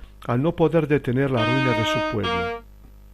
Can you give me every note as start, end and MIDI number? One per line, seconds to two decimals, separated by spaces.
1.37 2.11 63
2.23 2.53 58